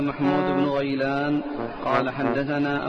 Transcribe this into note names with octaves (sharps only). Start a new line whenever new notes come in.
F#3
A#2
B2
A#2